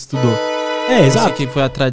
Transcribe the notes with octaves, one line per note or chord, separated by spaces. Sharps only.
D#4 A4 B4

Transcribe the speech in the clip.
estudou. É, exato. Você que foi atrás